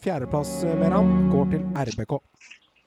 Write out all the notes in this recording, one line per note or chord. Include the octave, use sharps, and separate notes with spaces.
D#2 F#3 C#4